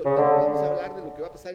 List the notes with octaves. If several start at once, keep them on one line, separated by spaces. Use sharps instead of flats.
C#3
D3